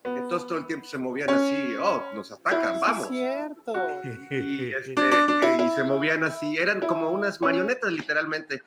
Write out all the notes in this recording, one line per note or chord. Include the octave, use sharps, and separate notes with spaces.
B3
C#4
E4
F#4
D4
D4
D4
E4
E4
E4
C#4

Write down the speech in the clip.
entonces todo el tiempo se movían así, oh, nos atacan, vamos es cierto. y, este, eh, y se movían así, eran como unas marionetas literalmente.